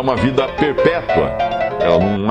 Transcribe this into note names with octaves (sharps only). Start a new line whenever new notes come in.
F3 B4 C#5
A#4 C5
F3
G#4 A#4
A2 A#4 C5
A2 E5 F#5
F3 F5 G5
F5
E5 F#5
G#3
D#5 F5
A3 E5 F#5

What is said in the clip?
uma vida perpétua. Ela não